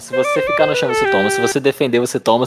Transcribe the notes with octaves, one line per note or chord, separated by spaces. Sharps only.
C5
D5
C5
D5
C5
B4
A4
G4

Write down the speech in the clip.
Se você ficar no chão, você toma. Se você defender, você toma.